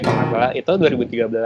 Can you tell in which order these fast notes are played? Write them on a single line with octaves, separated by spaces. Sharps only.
F2 B2 D#3